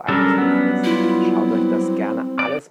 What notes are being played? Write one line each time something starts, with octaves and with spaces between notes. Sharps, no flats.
F#3 G3 C#4 D4 A4 A#4
B3
E4 F4
C4
D5